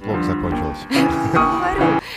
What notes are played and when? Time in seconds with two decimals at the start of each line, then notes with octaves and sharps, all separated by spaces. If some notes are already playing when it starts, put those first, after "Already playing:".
Already playing: G2
0.10 D3 F3
0.52 D#2
0.94 C#3 E3
1.35 D#2 C#6 D#6
1.78 C#3 E3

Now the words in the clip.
плохо закончилось. Я говорю,